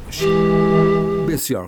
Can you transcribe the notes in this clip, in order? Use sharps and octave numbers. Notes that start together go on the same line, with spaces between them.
E3 G#3 G4